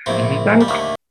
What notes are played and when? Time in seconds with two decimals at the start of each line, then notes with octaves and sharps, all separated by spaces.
0.06 A#1 A2 C4
0.61 G3
0.68 D#2 D3 A3